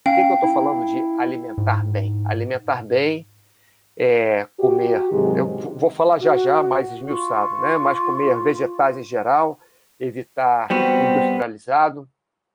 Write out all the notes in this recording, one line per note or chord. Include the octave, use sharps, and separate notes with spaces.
C#4 F5 G5
E4
G#2
F#4 G4
G#2 C3 D#3 E3 F#3 G#3
F#4
F4 C#6
G3 B3 C4 F#4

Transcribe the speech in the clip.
O que, que eu estou falando de alimentar bem? Alimentar bem é comer, eu vou falar já já mais esmiuçado, né? mas comer vegetais em geral, evitar industrializado,